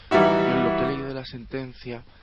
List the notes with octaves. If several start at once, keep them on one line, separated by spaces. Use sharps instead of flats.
E3 G3 D#4 E4 F#4